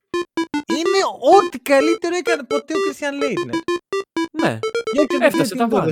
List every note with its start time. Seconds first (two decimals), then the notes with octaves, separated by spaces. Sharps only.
0.14 F4
0.37 E4
0.54 D4
0.70 E4
0.86 G4
1.33 F4
1.80 A4
2.27 A#4
2.51 A4
2.75 G4
3.21 A4
3.37 F4
3.53 E4
3.68 F4
3.93 G4
4.17 E4
4.39 E4
4.63 A4
4.75 A#4
4.87 A4
4.98 G4
5.10 F4
5.34 E4